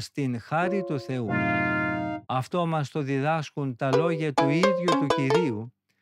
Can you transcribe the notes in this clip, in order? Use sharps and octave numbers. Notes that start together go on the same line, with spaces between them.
F4 C#5
F#2 A2 C3 D#4 F4 F5
G4 B4
E4 B4 G#5
C5 C#5
C#4 C5
E4 B4
A4 A#4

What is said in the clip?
στην χάρη του Θεού. Αυτό μας το διδάσκουν τα λόγια του ίδιου του Κυρίου,